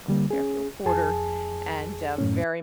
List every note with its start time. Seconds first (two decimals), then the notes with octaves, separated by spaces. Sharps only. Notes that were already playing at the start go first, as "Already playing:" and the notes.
0.08 D3 G3 A#3
0.31 C#4 G#4
0.86 F2 G#4 G#5 A5
2.18 F#2 A2 C#4